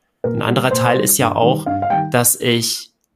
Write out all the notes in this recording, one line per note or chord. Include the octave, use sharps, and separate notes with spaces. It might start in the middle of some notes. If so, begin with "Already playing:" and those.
A#2 A#4
G3
A#2 C5
G3
G2
D#3 G3
G2 F5
F5
D#3 G3 G5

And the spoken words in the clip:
Ein anderer Teil ist ja auch, dass ich